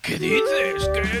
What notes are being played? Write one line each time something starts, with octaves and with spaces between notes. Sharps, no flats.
F#4
G4 A4
C#5
D5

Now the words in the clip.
¿Qué dices? ¿Qué,